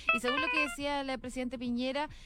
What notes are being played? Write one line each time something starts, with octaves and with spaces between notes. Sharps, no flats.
E5
D5
C5
B4
C5
F5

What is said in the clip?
Y según lo que decía el presidente Piñera,